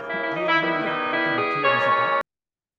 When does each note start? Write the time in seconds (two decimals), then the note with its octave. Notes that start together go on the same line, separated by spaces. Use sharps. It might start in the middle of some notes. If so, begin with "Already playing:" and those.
Already playing: D#2 C#3 E3 A#3
0.09 E4
0.23 E4
0.36 D#4
0.48 E4
0.61 E2 D#3 G3 B3 E4
0.86 D#4
1.12 E4
1.38 G#4
1.63 A#2 G#3 C#4 C#5
1.88 C#5